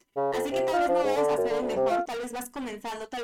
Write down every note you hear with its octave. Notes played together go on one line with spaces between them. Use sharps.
C#3
F2
C3
F4
F3
G#2
D3
F#2
D3
D2
C3
F4